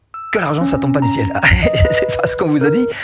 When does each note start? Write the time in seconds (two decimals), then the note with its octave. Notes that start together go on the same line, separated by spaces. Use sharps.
0.14 E6
0.61 C#4
1.02 A#5
1.63 D#5
1.85 B4
2.61 A#4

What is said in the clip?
que l'argent, ça tombe pas du ciel. c'est pas ce qu'on vous a dit,